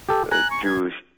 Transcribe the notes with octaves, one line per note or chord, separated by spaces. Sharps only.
G4 A4
G#5 A#5 F#6
C#6
G#6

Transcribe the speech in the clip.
uh, Jewish